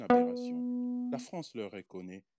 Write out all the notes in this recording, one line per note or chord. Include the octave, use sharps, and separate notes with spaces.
B3